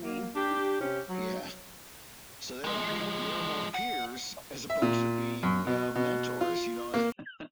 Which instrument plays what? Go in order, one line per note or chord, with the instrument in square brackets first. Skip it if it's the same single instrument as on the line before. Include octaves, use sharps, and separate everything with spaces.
[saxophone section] F#3 A#3
D4 G4
C3 C#4 G4
F#3
[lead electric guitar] F3 G#3
F#5
[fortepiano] E5
A#2
F#2
B2
B2
F4
A#3